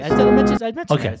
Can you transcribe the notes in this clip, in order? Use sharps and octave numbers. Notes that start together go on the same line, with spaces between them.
C#2 B2 G#3 G#4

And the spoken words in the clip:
that I said I mentioned I mentioned okay, that.